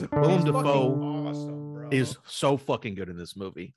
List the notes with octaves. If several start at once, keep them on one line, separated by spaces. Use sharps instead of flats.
D3 D4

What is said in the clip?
so- Willem Dafoe awesome, bro. is so fucking good in this movie.